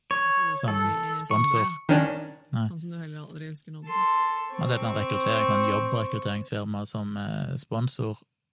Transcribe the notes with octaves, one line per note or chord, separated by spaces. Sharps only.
C#5
A4
C#6
D#3 C#4 D4
A4 C6
C4 C#6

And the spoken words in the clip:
Jeg trodde jeg som si sponsor. Nei. Han som du heller aldri husker navnet på. Vi hadde et eller annet rekruttering, sånn jobbrekrutteringsfirma som eh, sponsor,